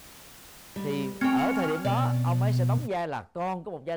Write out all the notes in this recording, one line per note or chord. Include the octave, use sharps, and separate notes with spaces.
G3
C4 G5 G#5 C#6 F6
B2 D5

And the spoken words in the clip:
Thì ở thời điểm đó ông ấy sẽ đóng vai là con của một gia